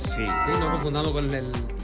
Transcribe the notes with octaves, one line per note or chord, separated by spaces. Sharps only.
F5
F#5 A#5 B5 E6
A4
F3 G3 C4 D4 E5 C6